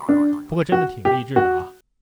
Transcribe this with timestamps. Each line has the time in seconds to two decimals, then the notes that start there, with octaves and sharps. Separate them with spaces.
0.09 D4
0.72 F#4
1.05 G4
1.36 F#4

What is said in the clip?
不过真的挺励志的啊。